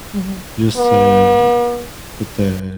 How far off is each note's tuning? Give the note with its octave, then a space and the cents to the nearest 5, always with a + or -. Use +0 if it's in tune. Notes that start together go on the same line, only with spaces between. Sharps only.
B3 -45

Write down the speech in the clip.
Mhm. Plus, euh, euh,